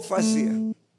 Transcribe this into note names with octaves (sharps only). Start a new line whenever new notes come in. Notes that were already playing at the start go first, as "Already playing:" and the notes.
A3